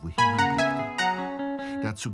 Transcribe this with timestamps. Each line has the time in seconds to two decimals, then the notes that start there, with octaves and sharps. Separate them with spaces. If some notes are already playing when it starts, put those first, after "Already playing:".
0.18 A#3 G#5 B5
0.38 C#3 F#5 A#5
0.58 B3 E5 G#5
0.79 G#4
0.98 F#3 F#5 A#5
1.18 C#4
1.39 C#4
1.59 C#4